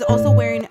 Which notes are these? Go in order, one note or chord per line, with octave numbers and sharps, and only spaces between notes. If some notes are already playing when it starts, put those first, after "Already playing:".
Already playing: D5
A2
G#2